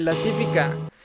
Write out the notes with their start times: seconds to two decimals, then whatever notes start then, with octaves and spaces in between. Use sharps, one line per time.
0.11 D#3 G4 G#4 B4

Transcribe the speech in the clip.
la típica